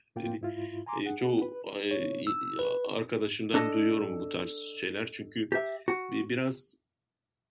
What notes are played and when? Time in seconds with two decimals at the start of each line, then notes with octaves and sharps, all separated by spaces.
0.16 A2 A#3 F4 G5
0.41 G#2 E4 F4
0.86 G#5 A#5 C6 D6
1.03 G#4 F#5
1.42 B4
1.91 C#5
2.27 E6
2.59 B4
3.54 D4 A4 D#5
5.52 G4 E5
5.88 F#4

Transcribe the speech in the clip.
dedi. E, çoğu e, arkadaşımdan duyuyorum bu tarz şeyler. Çünkü bir, biraz